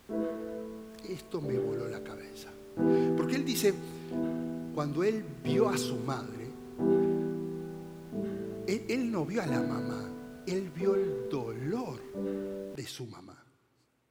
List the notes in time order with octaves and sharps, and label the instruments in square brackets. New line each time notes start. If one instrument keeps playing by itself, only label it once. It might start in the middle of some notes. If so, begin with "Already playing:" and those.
[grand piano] A3 E4 B4
D3 A3 D4 G4 B4
E3 B3 G4
E3 B3 E4
B2 A3 G4 B4
E3 G3 B3 G4
A2 G3 E4 A4
D3 B3 E4 B4
A3 G4 B4
G3 D4 B4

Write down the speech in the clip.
Esto me voló la cabeza. Porque él dice, cuando él vio a su madre, él, no vio a la mamá, él vio el dolor de su mamá.